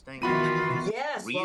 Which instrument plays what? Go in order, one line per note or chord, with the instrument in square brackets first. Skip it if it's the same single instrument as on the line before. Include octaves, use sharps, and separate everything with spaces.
[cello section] D#3 E3 B3 [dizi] F4 [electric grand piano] F#4 B5 D#7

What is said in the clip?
thing? Yes, real.